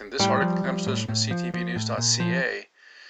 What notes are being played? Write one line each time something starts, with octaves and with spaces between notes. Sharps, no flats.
A2 G3 G4
F3
F3
A2
A2
F3
F3
A2
A#2
F3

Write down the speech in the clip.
And this article comes to us from ctvnews.ca.